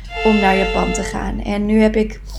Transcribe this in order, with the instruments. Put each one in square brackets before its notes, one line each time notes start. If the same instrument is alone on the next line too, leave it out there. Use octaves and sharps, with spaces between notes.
[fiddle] A4 F5